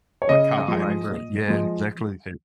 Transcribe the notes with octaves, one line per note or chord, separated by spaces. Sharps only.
C#5
C#3 D#5
F3 G#3
A#2
F3 G#3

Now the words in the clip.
like Carl, Carl Yeah, exactly.